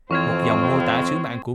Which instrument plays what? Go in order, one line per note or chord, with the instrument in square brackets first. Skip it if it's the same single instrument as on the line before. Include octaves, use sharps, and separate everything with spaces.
[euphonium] F2 [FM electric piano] E3 C#5 F6 [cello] C4 C5 [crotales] C#6 G#6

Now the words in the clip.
một dòng mô tả sứ mạng của